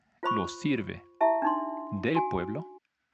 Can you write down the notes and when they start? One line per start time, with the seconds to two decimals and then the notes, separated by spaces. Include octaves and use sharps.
0.23 F4 C5 B5 C#6
1.21 E4 G4 E5 A5
1.42 D4 D#4 C6
2.15 F#4 G#5